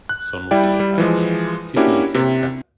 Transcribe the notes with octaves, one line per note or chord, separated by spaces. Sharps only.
F#6
G3 E4 D5 G5
G3
E3 F3 G#3
A#3 C#4 D4 E4 F#4 G4
C3